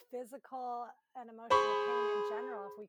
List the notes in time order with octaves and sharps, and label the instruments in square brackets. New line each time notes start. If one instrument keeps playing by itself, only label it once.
[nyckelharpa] G#4 [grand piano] C5 B5 C#6